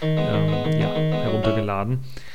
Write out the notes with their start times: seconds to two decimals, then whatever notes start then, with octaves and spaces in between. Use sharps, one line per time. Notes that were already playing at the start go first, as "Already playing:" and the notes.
0.02 D#3
0.17 G#3 B3
0.33 D#3
0.48 G#3 B3
0.64 D#3
0.81 G#3 B3
0.95 D#3
1.12 G#3 B3
1.27 F#3
1.43 C#4 E4